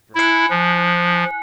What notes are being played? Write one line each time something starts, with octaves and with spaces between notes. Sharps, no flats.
E4
F3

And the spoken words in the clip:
from.